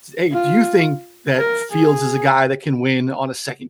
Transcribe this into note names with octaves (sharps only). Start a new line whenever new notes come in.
F4
A#4
G#4